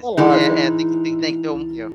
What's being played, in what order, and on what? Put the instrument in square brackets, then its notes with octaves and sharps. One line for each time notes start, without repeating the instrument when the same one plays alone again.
[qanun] E3 G#3 D#4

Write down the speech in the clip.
falar, cara. é, é, tem que, tem, tem que ter um. eu.